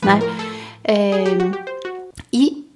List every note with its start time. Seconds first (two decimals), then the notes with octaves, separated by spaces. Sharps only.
0.02 F3 B4
0.06 A2
0.21 A#4
0.39 A4
1.12 G#4
1.26 G4
1.40 F#4
1.53 G4
1.67 C5
1.85 F#4